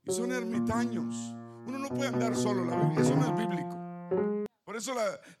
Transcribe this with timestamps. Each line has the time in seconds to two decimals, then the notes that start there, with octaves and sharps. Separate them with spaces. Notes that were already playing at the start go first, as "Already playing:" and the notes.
0.08 F#3
0.54 A#2
0.74 A#2
1.90 B2
2.13 B2
2.35 B2
2.71 F3
2.81 D#3
2.97 B2
3.06 C#3
3.16 D#3
3.26 F3
4.11 F#3
4.17 G#3